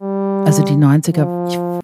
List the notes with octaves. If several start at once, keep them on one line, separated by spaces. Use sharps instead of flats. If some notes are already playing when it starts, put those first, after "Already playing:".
Already playing: G3
F3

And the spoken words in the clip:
also die 90er, ich